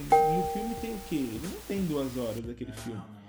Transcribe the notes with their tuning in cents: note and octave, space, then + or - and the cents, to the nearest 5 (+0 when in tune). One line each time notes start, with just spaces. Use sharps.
A#4 +0 G5 +0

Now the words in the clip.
E, e, o filme tem o quê? Ele não tem duas horas daquele filme.